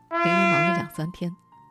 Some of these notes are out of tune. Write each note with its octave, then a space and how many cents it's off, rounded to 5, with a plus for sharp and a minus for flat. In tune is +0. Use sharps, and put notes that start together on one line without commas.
F4 -40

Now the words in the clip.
玲玲忙了两三天。